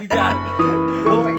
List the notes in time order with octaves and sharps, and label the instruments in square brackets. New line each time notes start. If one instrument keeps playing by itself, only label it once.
[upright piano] F#1 B5
C#6
B5
E3 D#6
E3 C#6